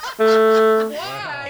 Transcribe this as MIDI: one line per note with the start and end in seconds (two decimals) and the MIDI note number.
0.20 0.90 57